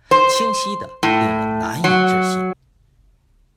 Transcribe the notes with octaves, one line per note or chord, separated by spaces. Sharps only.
C5
A2
F#3